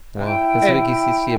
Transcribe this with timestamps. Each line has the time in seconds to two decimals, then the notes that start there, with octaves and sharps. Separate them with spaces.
0.23 E4 G5
0.85 G5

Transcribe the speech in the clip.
Uau. Ah, não sabia é. que isso existia.